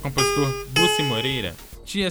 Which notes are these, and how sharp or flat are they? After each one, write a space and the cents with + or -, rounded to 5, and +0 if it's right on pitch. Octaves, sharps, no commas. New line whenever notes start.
G#4 -45
G#4 +40